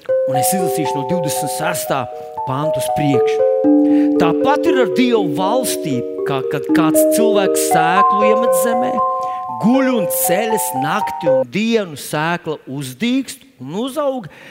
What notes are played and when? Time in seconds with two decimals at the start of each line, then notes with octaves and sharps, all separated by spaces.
0.09 C5
0.34 F#5
0.59 G4
0.85 A5
1.11 C5
1.36 F#5
1.61 D#5
1.87 F#5
2.12 A#4
2.37 A5
2.63 D#5
2.88 F#5
3.14 A4
3.39 C5
3.64 D4
3.90 D4
4.16 A4
4.41 C5
4.66 F#4
4.92 A#4
5.17 D4
5.43 D#5
5.68 F#4
5.93 A#4
6.18 G4
6.44 A#4
6.69 D#4
6.94 D#5
7.20 G4
7.46 A#4
7.71 F#5
7.97 C6
8.22 C5
8.47 C5
8.72 F#5
8.97 C6
9.23 F#5
9.49 A5
9.74 C5
9.99 C5
10.24 F#5
10.50 A5
10.76 G5
11.01 A#5
11.26 C5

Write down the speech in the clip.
un es izlasīšu no 26. pānta uz priekšu. Tāpat ir ar Dievu valstību, kā kad kāds cilvēks sēklu iemet zemē guļ un ceļas nakti un dienu, sēkla uzdīkst un uzaug